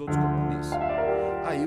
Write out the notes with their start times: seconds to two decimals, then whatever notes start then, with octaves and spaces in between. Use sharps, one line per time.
0.07 D2 D3 F3
0.72 F5
0.81 E5
0.89 D5
0.98 A#4
1.07 G4
1.16 F4